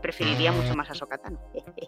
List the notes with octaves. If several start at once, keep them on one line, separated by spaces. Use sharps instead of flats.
A2
B2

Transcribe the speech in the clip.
Preferiría mucho más a Socatán.